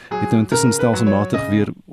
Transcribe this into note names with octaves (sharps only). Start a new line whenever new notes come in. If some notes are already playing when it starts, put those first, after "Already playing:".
F#3 G#4
C#3 A#4
B4
F#3
C#5
C#3 D#5